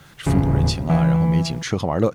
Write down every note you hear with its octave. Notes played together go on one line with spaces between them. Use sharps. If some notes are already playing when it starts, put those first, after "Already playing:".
D#1 A1 C#3
E3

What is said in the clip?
风土人情啊，然后美景、吃喝玩乐。